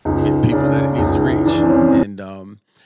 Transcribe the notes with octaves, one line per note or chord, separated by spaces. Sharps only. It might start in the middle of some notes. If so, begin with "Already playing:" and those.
C#2 D#4
C#3 D4
C#2 D#4
E4
E3 D4
C4
C#4